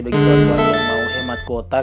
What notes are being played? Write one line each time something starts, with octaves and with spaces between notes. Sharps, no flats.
D3 G#3
A4 E5
A6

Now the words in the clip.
bagi kawan-kawan yang mau hemat kuota